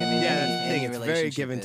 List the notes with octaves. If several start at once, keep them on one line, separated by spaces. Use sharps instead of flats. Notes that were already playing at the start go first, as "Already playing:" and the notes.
Already playing: F3 A#3 F4 A#4 D#5 F#5